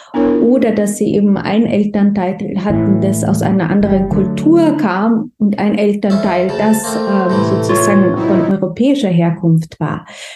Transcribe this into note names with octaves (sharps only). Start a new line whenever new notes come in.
B3 D4 E4 A#4 C#5
A2 E3
F#1 G3
D3 F#3 A3
F2 C#4 E5
D2 C#3 A5
A3 A#3 C4 C5
A2 C3 E3
F4 C#5
F#3 C4 D#4 E4